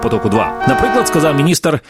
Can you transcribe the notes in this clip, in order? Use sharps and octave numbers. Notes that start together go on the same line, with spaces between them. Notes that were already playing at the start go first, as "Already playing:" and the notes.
Already playing: A#3 F#4
A5
A3 D#4 F#4 G5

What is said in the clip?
потоку. 2 наприклад, сказав міністр